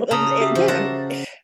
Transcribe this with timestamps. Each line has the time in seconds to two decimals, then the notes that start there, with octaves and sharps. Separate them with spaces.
0.11 C#3 A5 A#5 D#6
0.40 F#4 G4 E5
0.55 F3
0.68 A#4 F#5 A5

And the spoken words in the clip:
like, eh, yeah, I'm,